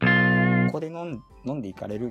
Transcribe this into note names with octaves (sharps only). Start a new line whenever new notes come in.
B1 F4